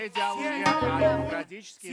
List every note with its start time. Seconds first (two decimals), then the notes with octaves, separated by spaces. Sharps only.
0.15 A#5
0.37 C#4
0.66 D#4 C#5
0.81 F2 C3 B3 C#4 B4
0.99 G#4 D#5
1.28 D4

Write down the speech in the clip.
вот идеология, все а демократические